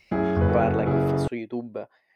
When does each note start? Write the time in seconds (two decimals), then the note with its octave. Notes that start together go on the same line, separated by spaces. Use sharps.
0.11 F#2 E4 G#4
0.36 F#1
0.41 B4
0.49 F#4 A4
0.62 F#1
0.86 C#3 E4 G#4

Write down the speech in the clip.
chi parla, chi fa su YouTube.